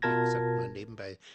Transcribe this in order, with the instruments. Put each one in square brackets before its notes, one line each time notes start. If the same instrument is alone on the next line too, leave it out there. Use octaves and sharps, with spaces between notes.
[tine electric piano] B2 F4 A#4 A5 G#6 A#6